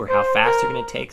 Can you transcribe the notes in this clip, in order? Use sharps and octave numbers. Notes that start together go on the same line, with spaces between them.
C5
A#4